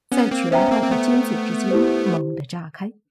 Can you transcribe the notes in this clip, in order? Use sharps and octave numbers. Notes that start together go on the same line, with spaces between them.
B3 C#4
A#3 C4
B3 C#4 C5 E5 G5 A#5
A#3 C4
C4
A3 B3
E4 G4 C5